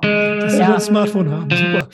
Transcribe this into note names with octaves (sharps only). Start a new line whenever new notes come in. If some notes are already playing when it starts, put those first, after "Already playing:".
G#3
F3